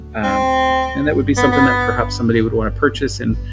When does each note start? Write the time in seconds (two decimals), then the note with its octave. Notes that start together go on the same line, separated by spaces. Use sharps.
0.23 C4
1.37 B3
1.52 B3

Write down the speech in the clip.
Um, and that would be something that perhaps somebody would want to purchase and